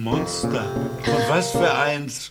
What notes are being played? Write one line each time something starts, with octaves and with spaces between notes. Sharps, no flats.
F2 C3 D#3
A#2 C#3
C3
A#2 C#3
A#2 C#3 A#3
A#2 C#3 A#3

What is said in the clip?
Monster. Und was für eins?